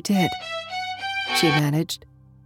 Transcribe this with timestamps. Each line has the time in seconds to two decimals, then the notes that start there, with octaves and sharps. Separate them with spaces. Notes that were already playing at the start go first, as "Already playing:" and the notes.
0.14 F#5
0.41 E5
0.70 F#5
0.99 G5
1.27 B3 F#4 A4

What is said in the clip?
did, she managed,